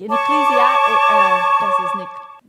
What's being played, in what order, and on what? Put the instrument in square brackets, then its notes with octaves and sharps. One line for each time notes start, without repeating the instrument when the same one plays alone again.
[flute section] C#5 A5 C#6 D6